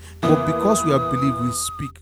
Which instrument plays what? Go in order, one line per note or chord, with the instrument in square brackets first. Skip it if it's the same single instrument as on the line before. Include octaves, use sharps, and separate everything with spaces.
[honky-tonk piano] E3 A#3 B3 [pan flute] D#6